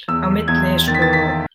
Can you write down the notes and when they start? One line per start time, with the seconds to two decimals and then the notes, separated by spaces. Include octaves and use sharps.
0.08 E2 E6
0.48 E2 G#6
0.88 D#3 A6
0.94 B6
1.02 A6
1.13 B6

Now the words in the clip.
á milli sko